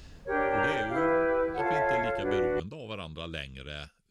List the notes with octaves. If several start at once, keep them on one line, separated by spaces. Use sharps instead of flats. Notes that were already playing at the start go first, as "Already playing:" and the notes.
D4 G4 A#4 C#5
A5
A#5
E4 G4 B4 F5
F4 A4 C#5 F#5
F5
E5
F5
D4 F#4 B4